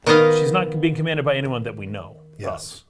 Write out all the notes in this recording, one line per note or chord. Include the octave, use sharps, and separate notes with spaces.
D#3 B3 D#4 D#5 F5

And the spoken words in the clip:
she's not being commanded by anyone that we know Yes.